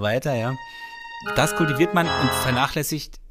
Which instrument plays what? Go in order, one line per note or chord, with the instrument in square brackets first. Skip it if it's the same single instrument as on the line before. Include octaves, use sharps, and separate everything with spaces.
[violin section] A#5
[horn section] G#3 G#4 [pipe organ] D#6 F6 F#6
[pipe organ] F2 C3 [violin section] B5 E6 G#6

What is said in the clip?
weiter, ja. Das kultiviert man und vernachlässigt